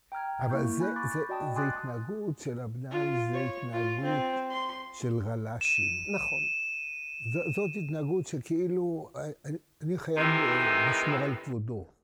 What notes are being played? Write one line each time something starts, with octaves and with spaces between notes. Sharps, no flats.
G5 A#5 F6 G#6
A#3 E4 C#6 G6
G#5 B5 F#6 G6
B5 C#6 D6 A6
F#4 D5 D#5 G5 A5 D#6
G#5 C6 D6 D#6 F#6 A6
F4
C#5
F4
C4
C6
D#7 E7
A2 C3 D#3 E3